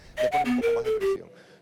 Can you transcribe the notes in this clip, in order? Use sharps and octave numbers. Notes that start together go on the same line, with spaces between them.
D#5
F#5
B3
A#4
A4
G4